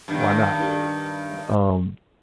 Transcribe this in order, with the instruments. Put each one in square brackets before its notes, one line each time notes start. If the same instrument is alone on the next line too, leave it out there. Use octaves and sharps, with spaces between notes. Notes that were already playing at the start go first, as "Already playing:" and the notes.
[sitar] G2 D#3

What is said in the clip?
Why not? Yeah. Um,